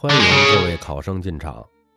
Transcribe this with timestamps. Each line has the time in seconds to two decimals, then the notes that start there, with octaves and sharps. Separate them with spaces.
0.10 D3
0.20 G#3
0.30 C#3